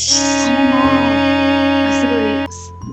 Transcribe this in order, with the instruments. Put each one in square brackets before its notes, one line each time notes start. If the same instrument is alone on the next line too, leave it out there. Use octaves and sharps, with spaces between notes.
[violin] C#4 D#4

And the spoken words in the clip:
あでもあすごいす